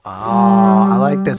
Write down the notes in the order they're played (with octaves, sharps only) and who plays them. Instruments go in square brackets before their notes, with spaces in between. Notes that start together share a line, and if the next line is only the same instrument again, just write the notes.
[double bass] G3